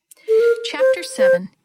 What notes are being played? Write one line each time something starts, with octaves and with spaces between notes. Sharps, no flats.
A4
A#4
C5
C5